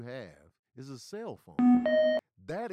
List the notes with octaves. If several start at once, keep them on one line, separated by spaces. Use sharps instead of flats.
B3
D#5